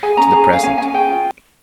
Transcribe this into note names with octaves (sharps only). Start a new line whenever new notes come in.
G#4 G#5
C#4 A#5
G#4 G#5
C#4 F5
C#4 G#5
C#4 G#5
G#4 G5
F4